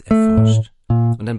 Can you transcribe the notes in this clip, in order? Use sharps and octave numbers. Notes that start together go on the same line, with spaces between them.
A3
A2
A#2